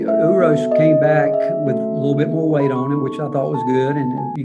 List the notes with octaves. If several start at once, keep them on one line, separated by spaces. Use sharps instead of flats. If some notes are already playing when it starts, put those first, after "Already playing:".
Already playing: A3 C#4 E4 A4
E5
B3 F#4 A4
D#5
C#4 G#4
E5
A3 C#4 F#4 A4
C#4 G#4
B5
C#6
B3 D#4 A4
C#4 E4 A4 A5
B3 F#4 A4 G#5